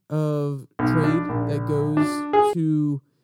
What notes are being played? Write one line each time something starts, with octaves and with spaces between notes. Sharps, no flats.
B1
D4
A#1
D4
G#4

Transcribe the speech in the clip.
of trade that goes to